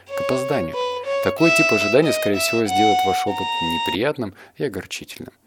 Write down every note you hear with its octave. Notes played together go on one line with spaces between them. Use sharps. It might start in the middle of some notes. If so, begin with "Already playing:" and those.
C#5
B4
C#5
E5
D#5
E5
F#5
A#5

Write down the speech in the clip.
к опозданию. Такой тип ожидания, скорее всего, сделает ваш опыт неприятным и огорчительным.